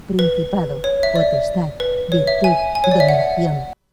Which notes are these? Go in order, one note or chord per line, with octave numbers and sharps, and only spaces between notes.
B4
C#5
E5
D5
B4
C#5
E5
G#5
G#5
C#5
D5
E5
F#5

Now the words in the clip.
principado, potestad, virtud, dominación,